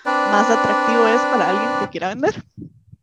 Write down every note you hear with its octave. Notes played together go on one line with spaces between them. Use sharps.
C4 D4 B4 D5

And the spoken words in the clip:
más atractivo es para alguien que quiera vender.